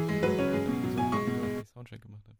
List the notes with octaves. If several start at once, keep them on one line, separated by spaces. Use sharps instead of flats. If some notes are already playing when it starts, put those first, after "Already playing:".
Already playing: E3 G#4
G#3
F#3 B4
C#3 C#5
G#3 G#4
B2
F#3
B2 G#5
G#3 C#6
B2
G#3